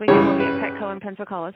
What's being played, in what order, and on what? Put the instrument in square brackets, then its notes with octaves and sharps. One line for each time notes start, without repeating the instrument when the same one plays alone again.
[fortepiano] C#3 E3 G3 C#5
B4